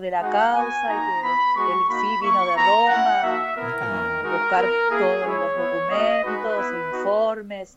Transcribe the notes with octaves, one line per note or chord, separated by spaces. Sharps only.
G#3 D#4 F#4 F#5
B3 F#4 G#5
A#3 D#4 F#4 A#5
B3 E4 B5
G#3 B3 F#4 C#6
A#3 D#4 F#4 B5
A#3 E4 C#6
B3 E4 A#5
A#3 C#4 E4 F#5
A#3 D#4 F#4 E5
B3 E4 A#4
A#3 C#4 E4
G#3 D#4 F#4 A#4
B3 E4 A#4
A#3 E4 G#4
G#3 C#4 E4 C#5
B3 E4
A#3 C#4 F#4 D#5
G#3 D#4 F#4 B4
B3 E4
B3 D#4 F#4